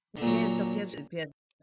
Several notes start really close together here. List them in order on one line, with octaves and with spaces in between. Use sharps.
D3 A#2 F#3